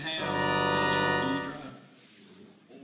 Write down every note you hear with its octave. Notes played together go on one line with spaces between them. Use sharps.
G1 F#3 B4 D5 D#5 A#5